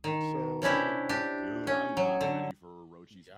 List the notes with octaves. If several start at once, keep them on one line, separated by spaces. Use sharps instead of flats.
D#3
C3 C#4 D4 E4 G4
D4 G4
C#4
F#3
D3